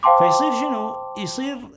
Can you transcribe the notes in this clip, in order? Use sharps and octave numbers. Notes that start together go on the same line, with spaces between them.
C5 F5 G5 A5 C6 D6